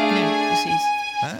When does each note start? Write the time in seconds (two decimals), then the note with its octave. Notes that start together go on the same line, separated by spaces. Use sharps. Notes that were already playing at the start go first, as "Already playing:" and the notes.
Already playing: A3 D4 G#4 F5
0.23 G#5
0.69 G#5